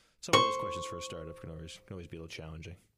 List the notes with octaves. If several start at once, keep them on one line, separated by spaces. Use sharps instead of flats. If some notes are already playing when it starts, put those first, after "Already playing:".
C5 C#6